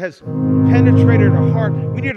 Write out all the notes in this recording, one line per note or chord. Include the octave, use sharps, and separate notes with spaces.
G#2 B2 D#3 C4